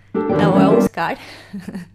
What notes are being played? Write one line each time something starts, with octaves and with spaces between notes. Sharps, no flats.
D4 G4 A4
D#2 D4 G4 C#5 D5 G5
E3
G3 C#4 C#5 D5 E5
B3 C4 D4 F4 G4 A#4